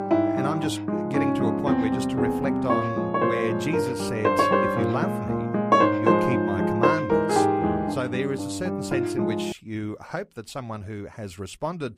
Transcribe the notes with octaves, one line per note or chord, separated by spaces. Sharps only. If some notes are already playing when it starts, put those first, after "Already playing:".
Already playing: G#2 G3 G4
G#2 E4
G3
G#2
F3 G#3
G#2 C#4
F3 G#3
E2 C4
C3 G3
E2 G#4
C3 G3
A#2 C#5
F3 G#3
C#5
A#2 C5
F3 G#3
G2 A#4
G3
G2 C5
C#5
G3 C5
A#2
G#3
A#2
G#3
C#5
G#2 C5
F3 G#3 C5
G#2
F3 G#3
G#2 C5
E3 G#3 A#4
G#4
G#2 G4
E3 G#3
G2
G3
G2
G3
G#2 F4
F3 G#3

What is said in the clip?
and I'm just getting to a point where just to reflect on where Jesus said, if you love me, you'll keep my commandments. Mm. So there is a certain sense in which you hope that someone who has responded